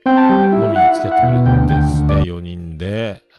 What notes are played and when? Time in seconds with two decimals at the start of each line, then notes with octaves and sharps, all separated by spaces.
0.06 C4 G5
0.17 A5
0.29 G3 G5
0.52 E4
0.76 E4 F#5
1.00 E4
1.11 F#5
1.22 B2
1.46 D2 G5
1.69 D2 G5
1.93 D2
2.09 D5